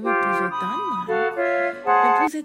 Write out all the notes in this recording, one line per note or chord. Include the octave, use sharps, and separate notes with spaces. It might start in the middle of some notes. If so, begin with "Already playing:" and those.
F4 G4 C5
B5 D#6
F#4 A4 F5
F4 C#5 E5
G#4 C5 F#5 A5